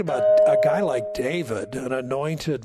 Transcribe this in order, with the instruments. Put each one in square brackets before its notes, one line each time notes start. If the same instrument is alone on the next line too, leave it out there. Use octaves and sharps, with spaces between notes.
[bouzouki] G#3 D#4 F#5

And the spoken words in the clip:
about a guy like David, an anointed